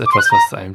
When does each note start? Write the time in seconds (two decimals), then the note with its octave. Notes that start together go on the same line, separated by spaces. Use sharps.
0.06 D6
0.12 C6
0.18 F#6
0.25 G6
0.31 A#5